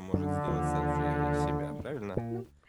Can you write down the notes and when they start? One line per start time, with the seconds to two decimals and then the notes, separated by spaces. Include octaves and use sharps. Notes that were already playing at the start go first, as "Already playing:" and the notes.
0.13 F#2 D3
0.48 D#2 F3
2.17 A#2